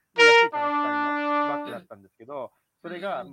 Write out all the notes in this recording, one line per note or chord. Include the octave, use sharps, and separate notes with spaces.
A#4
D4